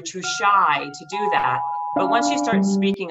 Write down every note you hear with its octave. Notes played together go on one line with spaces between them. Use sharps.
F#5 F6
G#5 B5
D4 F5
G3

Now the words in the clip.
too shy to do that. But once you start speaking